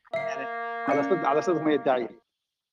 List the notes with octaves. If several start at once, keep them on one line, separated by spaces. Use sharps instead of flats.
A#3 E5 C7
C#4 D5 C#7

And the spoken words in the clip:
يعني على صدق على صدق ما يدعيه